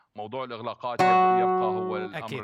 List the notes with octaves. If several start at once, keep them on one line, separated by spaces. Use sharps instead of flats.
F#3 F#4